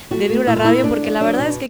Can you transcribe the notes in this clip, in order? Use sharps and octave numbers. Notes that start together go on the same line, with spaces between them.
A3 F#4
A3
A#2 E4
F4
A#2 E4
A3 D4
F3
F#3 D4
B2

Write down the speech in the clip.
de Virula Radio, porque la verdad es que